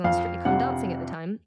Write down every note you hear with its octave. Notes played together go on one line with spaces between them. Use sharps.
F2 F5
C3 F#5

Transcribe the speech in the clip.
on Strictly Come Dancing at the time